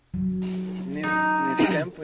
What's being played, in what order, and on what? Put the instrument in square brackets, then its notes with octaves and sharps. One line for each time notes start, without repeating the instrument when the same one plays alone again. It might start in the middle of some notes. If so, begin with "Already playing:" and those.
[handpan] F#3
[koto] D#4